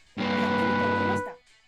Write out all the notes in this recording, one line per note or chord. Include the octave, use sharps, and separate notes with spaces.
G2 A#3 B4